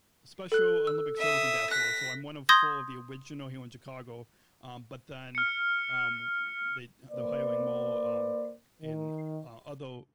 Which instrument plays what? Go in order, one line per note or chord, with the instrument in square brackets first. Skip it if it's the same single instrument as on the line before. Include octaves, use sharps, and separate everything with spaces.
[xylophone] A4 F#6
E6
[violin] E5 D#6
[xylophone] F#6 [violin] A#6 B6
[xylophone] C6 D#6 G6 G#6 A#6
[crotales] F6 C#7
[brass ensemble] A#3 B4 C5 D5
D#3